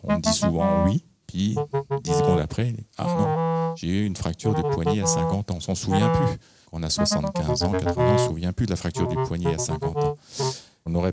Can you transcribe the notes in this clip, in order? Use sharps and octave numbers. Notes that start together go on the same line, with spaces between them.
G#3
A3
G#3
G3
D3
C#3
C#3
D3
F3
E3
D#3
E3
D3
D#3
D3
C#3
D3
E3
D#3
E3
G#3
G#3
G3
F3
B2
F2
F#2
F2
B2
C3
B2
C3
C#3
B2
C3
C#3
D3
C#3
C3